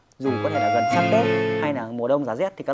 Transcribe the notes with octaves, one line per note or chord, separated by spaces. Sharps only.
G#2 G#4
F5
A2 C#3 F3
A4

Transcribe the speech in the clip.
dù có thể là gần sát Tết hay là mùa đông giá rét thì các